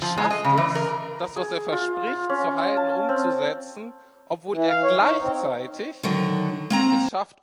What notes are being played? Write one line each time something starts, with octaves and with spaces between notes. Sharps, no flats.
F3
G#3
D#5
C#3
E3
A#4
G#4
F4
F4
C#4
A5
C4
E3
F5
C#5
D#4
C4
D3 D#3 F#3 F#4
A#3 C4 A#5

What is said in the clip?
schafft es, das, was er verspricht, zu halten, umzusetzen, obwohl er gleichzeitig es schafft,